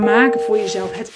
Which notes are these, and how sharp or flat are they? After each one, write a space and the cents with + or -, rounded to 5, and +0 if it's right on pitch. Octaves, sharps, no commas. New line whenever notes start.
A#4 +0 D#5 +0 G5 -20